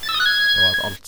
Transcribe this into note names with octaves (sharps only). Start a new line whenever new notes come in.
A6
E6
D#6
F#6
G#6